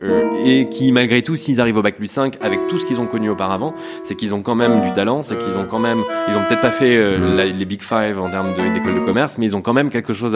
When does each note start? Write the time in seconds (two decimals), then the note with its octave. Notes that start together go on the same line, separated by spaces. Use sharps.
0.07 A3 A#3 D#4 E4 A#4
2.41 E4 F#4
4.60 F#3 B3 A#4 D5 E5
5.26 A#2
5.73 B4
6.08 E4
7.14 B2
7.90 D5
8.24 F5
8.44 D4 D#4 B4 C#5
8.59 A3 A4 B4 E5 A5
8.85 A#3 C#4 F#4 D#5 A#5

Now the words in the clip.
et qui malgré tout, s'ils arrivent au bac plus 5 avec tout ce qu'ils ont connu auparavant, c'est qu'ils ont quand même du talent, c'est qu'ils ont quand même, ils ont peut-être pas fait mmh. les big five en termes d'école de, commerce, mais ils ont quand même quelque chose